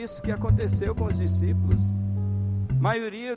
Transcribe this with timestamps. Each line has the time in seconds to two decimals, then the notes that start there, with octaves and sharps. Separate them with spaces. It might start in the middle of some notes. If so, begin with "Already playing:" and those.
0.24 G#2
0.36 G#2
0.48 G#2
0.60 G2
0.73 F2
0.86 E2
0.97 F2
1.10 F#2
1.71 G2
2.70 C3